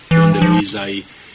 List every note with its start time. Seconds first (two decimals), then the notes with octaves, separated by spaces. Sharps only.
0.11 E3
0.42 F3